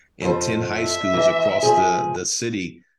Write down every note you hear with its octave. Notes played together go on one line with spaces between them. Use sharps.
F2 F3 C5
E5
E3
F3 G#4